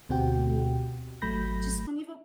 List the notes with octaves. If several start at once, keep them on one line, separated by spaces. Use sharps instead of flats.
D2 B2 C4 F#4 G4 G5
G#1 F#3 A3 B5 G6 A#6